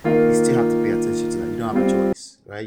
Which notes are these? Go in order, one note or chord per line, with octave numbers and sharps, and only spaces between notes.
D#3 A#3 F4
G3 C4 F4